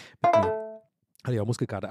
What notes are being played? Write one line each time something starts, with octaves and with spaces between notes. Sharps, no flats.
F4
E4
A3